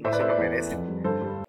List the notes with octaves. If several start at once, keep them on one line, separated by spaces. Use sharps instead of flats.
A2 C5 E5
B4 D5
A3 C5 E5
B4 D5
E2
A3
F2
G3
G2 A4 C5
G3